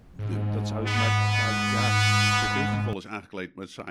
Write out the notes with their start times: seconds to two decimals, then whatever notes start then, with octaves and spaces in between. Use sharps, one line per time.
0.19 G#2
0.86 B3